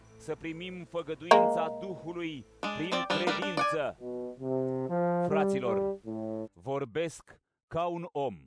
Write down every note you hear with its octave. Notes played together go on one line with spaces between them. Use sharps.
G#3 A#3
G#3 D4
F3 C4 D5
F3 G3 D4
G3 A3 D4 A#4 B4
D4
D5 F#5 G#5
B2
C3
F3
G3
G3
A2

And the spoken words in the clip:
să primim făgăduința Duhului prin credință. Fraților, vorbesc ca un om,